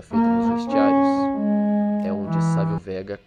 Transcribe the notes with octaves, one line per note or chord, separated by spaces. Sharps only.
A#3
C#4
G#3
E3